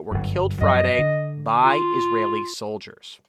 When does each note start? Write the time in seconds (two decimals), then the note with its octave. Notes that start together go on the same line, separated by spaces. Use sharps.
0.11 G1 F#2
0.61 F#2 F3 F#3 D#5
0.99 D3
1.64 F4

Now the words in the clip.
were killed Friday by Israeli soldiers.